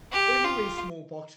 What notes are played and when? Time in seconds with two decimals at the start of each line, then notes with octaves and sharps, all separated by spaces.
0.12 G4
0.45 F4